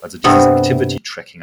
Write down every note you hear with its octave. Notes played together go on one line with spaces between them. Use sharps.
G2 C3 B3 A4